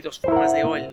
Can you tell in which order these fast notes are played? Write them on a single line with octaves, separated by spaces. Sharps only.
C5 E4 A#4 F#5